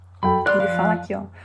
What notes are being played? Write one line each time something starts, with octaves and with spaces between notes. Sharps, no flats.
F#2 A4 G5 B5
D5 C6 F6 F#6
F3 F5 F#6